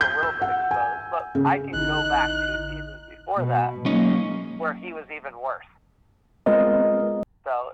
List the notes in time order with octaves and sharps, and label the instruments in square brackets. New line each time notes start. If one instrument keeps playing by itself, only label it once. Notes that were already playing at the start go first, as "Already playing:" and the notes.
[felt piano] G6
E6
F#5
G#5
C#3
[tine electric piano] A1 D3 E4 [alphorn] D#4 [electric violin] F#6
[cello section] B2
[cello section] F#3 G#3 A#3 [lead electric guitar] C#4 D#4
[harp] G#3 F4 [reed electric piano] B3 C4 A#4 [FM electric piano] D#5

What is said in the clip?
a little bit exposed, but I can go back two seasons before that where he was even worse. So